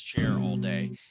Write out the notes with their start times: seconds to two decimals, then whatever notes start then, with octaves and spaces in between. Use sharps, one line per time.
0.17 B2 G3 G#3